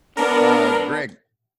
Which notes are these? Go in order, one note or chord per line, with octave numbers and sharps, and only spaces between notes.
B3 D4 A#4